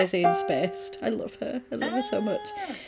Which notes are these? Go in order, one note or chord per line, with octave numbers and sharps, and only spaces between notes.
G4 F5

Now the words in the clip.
Daisy in Spaced. I love her. I love her so much. Ah.